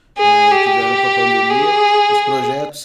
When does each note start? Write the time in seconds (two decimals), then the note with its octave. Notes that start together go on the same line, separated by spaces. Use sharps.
0.18 G#4
0.51 G4
1.50 G#4